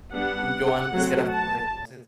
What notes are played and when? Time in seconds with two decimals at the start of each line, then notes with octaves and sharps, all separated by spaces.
0.13 G3 B3 D4 F#5
0.91 F#3 A3 C4
1.29 A5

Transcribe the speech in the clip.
yo antes era furro de closet.